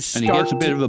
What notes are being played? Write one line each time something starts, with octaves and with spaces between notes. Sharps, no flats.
F4 A#4 G5 E7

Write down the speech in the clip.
start and he gets a bit to, of a